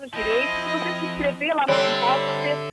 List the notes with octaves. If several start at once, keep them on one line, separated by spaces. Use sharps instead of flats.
F3 C4 E4 D#5
D3 G3 C4 A4 C#5 E5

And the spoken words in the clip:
os direitos. Se você se inscrever lá no simpósio, você